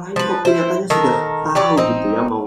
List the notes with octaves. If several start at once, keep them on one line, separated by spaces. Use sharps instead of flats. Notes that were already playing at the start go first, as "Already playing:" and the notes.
F3 B4
E4 C5
D#3 A4 A#4
F#3 G4 D5
C4 D#4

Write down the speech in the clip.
lain kok kelihatannya sudah tahu gitu ya mau